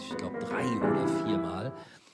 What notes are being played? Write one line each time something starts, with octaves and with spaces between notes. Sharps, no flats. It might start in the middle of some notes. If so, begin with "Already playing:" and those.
Already playing: C4
B3
A#3
B3
C4
E2 C#3 E3 G3 D4
E4
E4